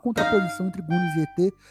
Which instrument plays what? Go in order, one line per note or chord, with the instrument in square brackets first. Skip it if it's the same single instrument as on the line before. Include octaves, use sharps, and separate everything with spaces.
[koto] D#4 [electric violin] F5
[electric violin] G5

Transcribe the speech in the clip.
contraposição entre Goonies e ET,